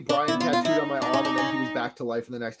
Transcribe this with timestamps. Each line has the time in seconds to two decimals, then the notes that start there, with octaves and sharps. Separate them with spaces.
0.09 D4
0.28 B3 E4
0.40 F4
0.53 F4
0.65 D#4 E4
1.01 D4 D#4
1.13 C#4
1.25 D4
1.38 C#4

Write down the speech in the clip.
Brian tattooed on my arm, and then he was back to life in the next